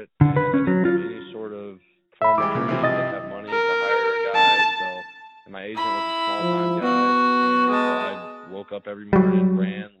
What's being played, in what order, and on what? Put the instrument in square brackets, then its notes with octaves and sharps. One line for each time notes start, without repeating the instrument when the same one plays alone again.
[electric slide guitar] D3
B4
C#4
F#3
F4
[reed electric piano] E5 B5
[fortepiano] E3 G3 G#3 [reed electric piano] D6
[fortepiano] A#2 C#3 A#3
C3 E3 F3
[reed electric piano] D#5 A6
[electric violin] A#4
A5
[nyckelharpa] E4 B5
[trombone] F3
[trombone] B3 [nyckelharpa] F#4
[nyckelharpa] G#3 A5
[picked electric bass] F#3 G3